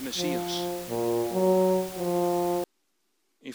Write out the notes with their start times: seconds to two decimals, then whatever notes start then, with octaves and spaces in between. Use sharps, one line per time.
0.17 F3
0.89 A#2
1.32 F#3
1.97 F3